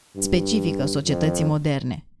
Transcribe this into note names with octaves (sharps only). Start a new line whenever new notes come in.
G2
F2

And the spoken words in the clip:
specifică societății moderne,